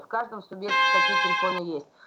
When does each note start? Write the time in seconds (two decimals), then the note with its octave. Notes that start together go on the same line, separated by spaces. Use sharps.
0.69 C5 G#5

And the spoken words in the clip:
В каждом субъекте такие телефоны есть.